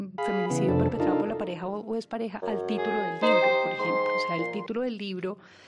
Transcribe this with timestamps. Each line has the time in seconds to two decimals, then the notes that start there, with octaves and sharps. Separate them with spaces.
0.18 G#4 F5 B5
0.50 C#3 E3 B3
0.69 F2 C3 D4 A4
1.00 D4 D#4 F4 A4 A#4
2.42 F#2
2.78 G#4
3.22 D#4 C5
3.42 G4
3.80 G#2 C6
4.39 A#2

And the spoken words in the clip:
feminicidio perpetrado por la pareja o, es pareja al título del libro, por ejemplo. O sea, el título del libro